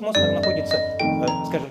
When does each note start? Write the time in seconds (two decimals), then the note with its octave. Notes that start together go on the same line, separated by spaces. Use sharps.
0.15 G1 F2 D3 G3 D5
0.43 D#5
0.71 D#5
1.00 F1 F2 D#3 A3 D#4 G5
1.28 A#5